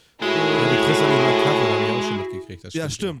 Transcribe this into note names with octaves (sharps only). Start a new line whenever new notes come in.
A2 G#3 E4 F#4 G#4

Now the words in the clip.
Äh, ja, du kriegst ja nicht mal einen Kaffee, da habe ich auch schon mitgekriegt. Stimmt ja, stimmt.